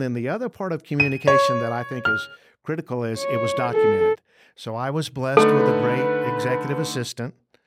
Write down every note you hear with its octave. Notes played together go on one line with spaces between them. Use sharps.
D#7
C#5
F6
C#5
A4
D3 A3 D#4 A4 B4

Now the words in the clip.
then the other part of communication that I think is critical is it was documented. So I was blessed with a great executive assistant